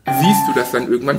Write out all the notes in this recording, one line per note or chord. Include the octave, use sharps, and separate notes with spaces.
C#3 G5
A5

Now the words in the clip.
Siehst du das dann irgendwann?